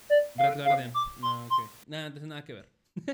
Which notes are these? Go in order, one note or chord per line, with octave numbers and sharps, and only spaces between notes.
D5
F5
F5
D6
C6
C6